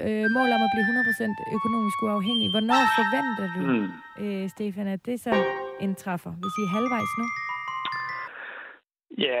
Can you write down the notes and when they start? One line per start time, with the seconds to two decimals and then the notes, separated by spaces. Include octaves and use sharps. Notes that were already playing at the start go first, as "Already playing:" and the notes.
0.24 G6
0.39 G5
0.78 A6
1.28 A5
1.54 C#6
2.26 G7
2.70 A5 A#5 E6 G6 A#6
5.32 G4 C5 G5 A#5 C#6
6.43 D#6
6.56 D7
6.73 D6
6.86 C7
7.00 D6
7.23 C7
7.36 A#6
7.49 B5
7.68 C6
7.92 A6
8.09 B6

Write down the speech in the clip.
øh, mål om at blive 100% økonomisk uafhængig. Hvornår forventer du, Mm. øh, Stefan, at det så indtræffer, hvis I er halvvejs nu? Ja,